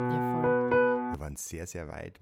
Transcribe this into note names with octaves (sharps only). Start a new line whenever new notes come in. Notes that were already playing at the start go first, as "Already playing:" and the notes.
Already playing: B2
B4
B4